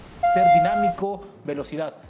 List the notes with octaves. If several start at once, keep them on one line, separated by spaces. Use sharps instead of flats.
F5